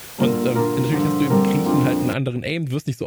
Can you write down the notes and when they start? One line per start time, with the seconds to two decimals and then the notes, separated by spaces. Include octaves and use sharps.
0.18 G2 D3 A#3 F4 A#4
0.54 A#2 A#3 D4 F4 A#4
0.91 G2 D3 F3 D4
1.30 D3 G3 C4 A#4
1.65 F2 F3 D4 F4